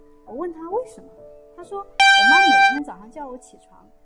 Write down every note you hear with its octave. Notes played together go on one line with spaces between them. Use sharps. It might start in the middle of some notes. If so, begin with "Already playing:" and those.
G5